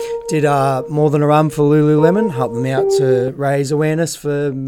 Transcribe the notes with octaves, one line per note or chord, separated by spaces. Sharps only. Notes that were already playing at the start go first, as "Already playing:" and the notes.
Already playing: A#4
A#4
G4